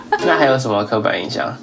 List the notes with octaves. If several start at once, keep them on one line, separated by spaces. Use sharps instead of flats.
E3 G#3 C#4 F4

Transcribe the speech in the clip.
那还有什么刻板印象？